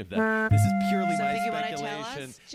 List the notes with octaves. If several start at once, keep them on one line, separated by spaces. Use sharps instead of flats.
A3
G#2 F5
G3